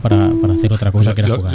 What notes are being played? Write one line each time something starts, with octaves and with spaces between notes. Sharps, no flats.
E4